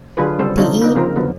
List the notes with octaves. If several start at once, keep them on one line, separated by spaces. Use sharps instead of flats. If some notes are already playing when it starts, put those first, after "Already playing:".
D3 F#3 D4 F4 G#4 B4
C#3 G3 C4 A4 C5
D3 C4 D4 D#4 F4 C#5
A#3 D#4
C#3 F3 C4 F4 A#4 C5
D3 F#3 B3